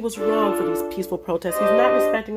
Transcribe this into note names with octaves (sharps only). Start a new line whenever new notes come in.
D4 F4 A4
D4 G4 C5 D#5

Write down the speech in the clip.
was wrong for these peaceful protests. He's not respecting